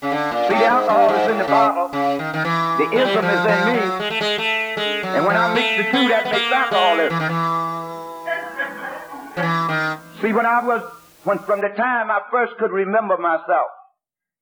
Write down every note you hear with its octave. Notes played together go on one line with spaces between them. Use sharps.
C#3
D3
A#2
A2
G#2
G2
G#2
A2
C#3
C#3
D#3
D#3
E3
G#3
G3
F#3
F3
F3
F#3
G#3
A3
G#3
A3
G#3
F#3
F3
A3
B3
B3
A#3
G#3
E3
D#3
E3
F3
E3
D#3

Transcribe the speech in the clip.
See, the alcohol is in the bottle. The ism is in me. And when I mix the two, that makes alcoholism. See, when I was, when from the time I first could remember myself,